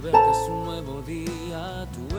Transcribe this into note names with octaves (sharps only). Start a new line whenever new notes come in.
A4 C5 A5 A#5